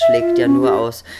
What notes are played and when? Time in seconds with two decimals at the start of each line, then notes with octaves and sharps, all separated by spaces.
0.01 E5
0.20 F4
0.45 C#4
0.62 G4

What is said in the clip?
schlägt ja nur aus,